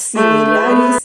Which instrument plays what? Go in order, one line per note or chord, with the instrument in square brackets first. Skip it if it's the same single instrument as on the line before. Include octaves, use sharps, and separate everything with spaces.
[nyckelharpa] A3 [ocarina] G#4
[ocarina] G#4
B4
[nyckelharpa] B3 [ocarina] B4